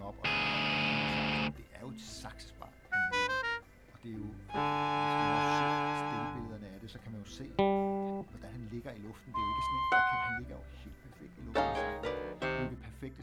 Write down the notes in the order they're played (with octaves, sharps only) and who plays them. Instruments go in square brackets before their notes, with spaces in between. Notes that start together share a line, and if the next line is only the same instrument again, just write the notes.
[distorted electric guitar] D2 G#4
[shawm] F#5
B4
C5
A#4
[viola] D3 G#5
[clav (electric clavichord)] G3
[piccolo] C6
[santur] F#5
[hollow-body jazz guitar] D#2 G#2 A4 [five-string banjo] C#4 D#4 F5
[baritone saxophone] G#3 [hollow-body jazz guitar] A#4 C#5 G5
[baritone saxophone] D2 [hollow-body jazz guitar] A#4 B4 D5
[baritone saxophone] C3 [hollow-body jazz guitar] D#3 C5 E5